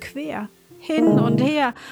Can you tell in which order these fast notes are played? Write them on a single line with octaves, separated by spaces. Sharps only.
A#3 E4 G#3 D3 B2